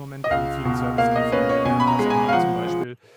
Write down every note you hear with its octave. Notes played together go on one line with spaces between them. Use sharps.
D#5
C#2 F5
B2
A#3 F5
D#5
C#4 B4
C#5
B2 G#5
B5
A#5
G#3
G#5
F5
F3 F#5
F3